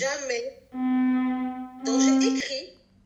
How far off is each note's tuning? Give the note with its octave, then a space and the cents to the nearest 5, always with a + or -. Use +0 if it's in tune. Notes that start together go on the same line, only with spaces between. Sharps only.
C4 -45
C4 +30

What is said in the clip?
Jamais. Donc j'ai écrit,